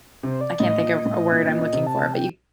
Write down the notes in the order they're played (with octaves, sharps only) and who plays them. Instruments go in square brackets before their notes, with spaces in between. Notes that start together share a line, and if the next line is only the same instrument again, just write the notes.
[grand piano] C3 [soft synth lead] C5
[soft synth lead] D5
[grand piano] A2 [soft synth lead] D#5
[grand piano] A#2
A2
A#2
A#2
A#2
C3
[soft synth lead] A5
G5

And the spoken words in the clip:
I can't think of a word I'm looking for, but you